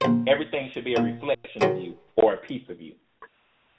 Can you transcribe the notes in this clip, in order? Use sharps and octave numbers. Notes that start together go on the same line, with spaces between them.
A#1 C5
A#2
D#3 F#3 G#3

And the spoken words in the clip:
Everything should be a reflection of you or a piece of you.